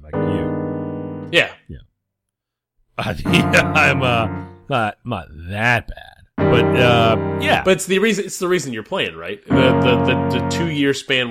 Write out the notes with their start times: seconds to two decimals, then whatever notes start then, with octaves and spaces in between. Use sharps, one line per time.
0.13 G2 D#3 G#3 B3 D4
3.25 F#2 D3 F3
6.38 F#2 D#3 G3
9.50 F#2 C#3 F3 A#3 C#4